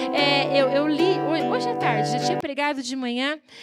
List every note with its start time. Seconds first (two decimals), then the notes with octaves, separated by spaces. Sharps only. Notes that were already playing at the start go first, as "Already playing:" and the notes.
Already playing: B3 C4 E4
0.18 D3 D4 F#4
0.58 G3 B3
0.99 D3 E4 G4
1.40 G3 B3
1.81 D3
2.21 G3 B3